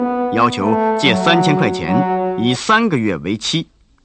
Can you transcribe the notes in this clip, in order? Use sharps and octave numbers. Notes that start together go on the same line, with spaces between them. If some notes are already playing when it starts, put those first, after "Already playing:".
Already playing: B3
A3
F#3
F#3